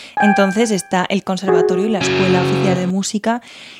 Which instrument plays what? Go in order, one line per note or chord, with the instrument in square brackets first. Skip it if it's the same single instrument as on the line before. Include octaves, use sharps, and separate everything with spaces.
[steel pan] G5 G#5
F#4 G#4
[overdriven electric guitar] C#3 F#3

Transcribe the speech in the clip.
entonces está el conservatorio y la escuela oficial de música